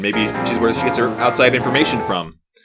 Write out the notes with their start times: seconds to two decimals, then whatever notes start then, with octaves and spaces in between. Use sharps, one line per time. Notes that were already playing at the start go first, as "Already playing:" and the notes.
0.13 A#1 G#4 A#4
0.34 A#2 G3 C4
0.55 F2
0.76 C#3 F3 A#3
0.97 A2
1.18 F3 A#3
1.38 A#1
1.60 G#2 F3 A3 C#4
1.80 E2 G4 A4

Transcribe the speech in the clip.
Maybe she's where she gets her outside information from,